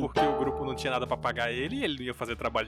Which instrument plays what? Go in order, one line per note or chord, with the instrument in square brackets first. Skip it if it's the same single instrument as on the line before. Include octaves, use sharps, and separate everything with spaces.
[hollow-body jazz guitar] D#2 A3 A4 D#5 G5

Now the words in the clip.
porque o grupo não tinha nada para pagar ele e ele não ia fazer trabalho